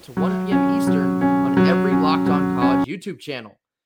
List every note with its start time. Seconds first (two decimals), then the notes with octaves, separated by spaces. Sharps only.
0.17 F#3
0.52 C#4
0.87 F#3
1.21 C#4
1.57 F#3
1.91 C#4
2.26 F#3
2.61 C#4